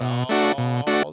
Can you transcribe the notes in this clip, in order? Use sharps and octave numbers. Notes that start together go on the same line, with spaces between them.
B2
A3 D4 F#4
B2
A3 D4 F#4